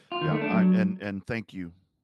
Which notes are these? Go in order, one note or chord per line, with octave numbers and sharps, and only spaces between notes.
F4
D#3
A3
D4
F#3